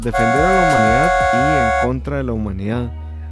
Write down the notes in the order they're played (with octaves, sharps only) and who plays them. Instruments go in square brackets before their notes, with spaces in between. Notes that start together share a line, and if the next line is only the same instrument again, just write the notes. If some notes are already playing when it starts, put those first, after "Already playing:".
[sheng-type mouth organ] C#5 F5 F#5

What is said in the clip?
defender a la humanidad y en contra de la humanidad